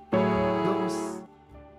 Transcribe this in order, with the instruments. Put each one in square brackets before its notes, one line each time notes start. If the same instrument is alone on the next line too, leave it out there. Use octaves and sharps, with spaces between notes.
[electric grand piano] A2 F#3 C#5 [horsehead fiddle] E4 G#4